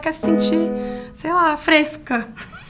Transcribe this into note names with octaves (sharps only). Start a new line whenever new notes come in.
G#3 B3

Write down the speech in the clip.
quer se sentir, sei lá, fresca.